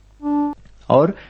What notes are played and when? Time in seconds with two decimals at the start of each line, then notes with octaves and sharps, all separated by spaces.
0.22 D4